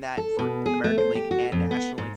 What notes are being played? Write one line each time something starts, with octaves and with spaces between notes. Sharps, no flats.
A4
B2
G#4
A3
C5
G4
F#4
F2
B3
G#2